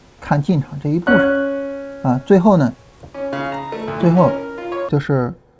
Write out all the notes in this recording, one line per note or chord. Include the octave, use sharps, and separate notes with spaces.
C#4 F#6
C#4
C#3
A#5
A3
D2
E3
C#4
A#4
F4
C#5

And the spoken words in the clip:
看进场这一步上，啊，最后呢，最后。就是